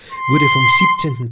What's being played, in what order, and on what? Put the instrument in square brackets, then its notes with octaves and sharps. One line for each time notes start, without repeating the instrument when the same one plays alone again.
[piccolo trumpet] C6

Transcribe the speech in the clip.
wurde vom 17.